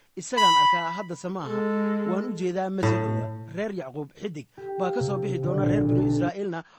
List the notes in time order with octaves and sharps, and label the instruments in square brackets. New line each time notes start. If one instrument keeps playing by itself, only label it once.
[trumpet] B5
[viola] G#3 A4
[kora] A2
[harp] G4
F5
C3
D3
A#1
B1
A5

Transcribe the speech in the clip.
isagaan arkaa haddase maaha waan u jeedaa mase dhowa. Reer yacquub xidig baa ka soo bixi doona reer binu israa'iilna